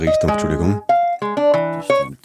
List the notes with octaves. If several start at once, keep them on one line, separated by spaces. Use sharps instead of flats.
D#5
G#3
F5
G#3
D4
E3
C#5